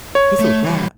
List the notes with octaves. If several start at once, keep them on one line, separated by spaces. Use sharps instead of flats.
C#5
A3
E3 G3